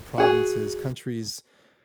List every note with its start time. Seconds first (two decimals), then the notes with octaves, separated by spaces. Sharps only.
0.18 F#4 G#4